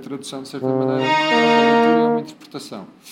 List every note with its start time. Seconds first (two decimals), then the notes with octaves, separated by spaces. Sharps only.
0.62 C3
1.00 D#4 A#5
1.32 A#3